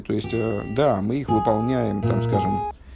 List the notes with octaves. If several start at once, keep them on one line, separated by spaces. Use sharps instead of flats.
G4
G#4
A#2
G#4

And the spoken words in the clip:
То есть, э, да, мы их выполняем, там, скажем,